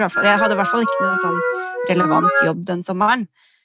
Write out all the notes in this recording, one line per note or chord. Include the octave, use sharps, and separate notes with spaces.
F4 F6 G#6
A#4 C#5
F4 D#6 F#6
A#4 C#5 C#6 F6
F#4
B4
F#4
B4
D#4 D#6 F#6
C#6 F6
G#4 C#5 D#6 F#6
F6 G#6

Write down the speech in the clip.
i hvert fall Jeg hadde i hvert fall ikke noe sånn relevant jobb den sommeren.